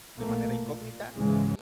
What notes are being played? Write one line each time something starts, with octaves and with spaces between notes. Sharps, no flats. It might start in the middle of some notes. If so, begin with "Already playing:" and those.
A#1 B2 A3 A#3
A#2
C#2 G#2 C#3 E3 G#3